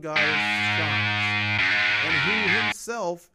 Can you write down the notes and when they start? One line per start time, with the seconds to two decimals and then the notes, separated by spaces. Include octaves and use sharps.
0.16 G#2
1.59 F#2
1.71 G#2
2.10 F#2
2.47 G#2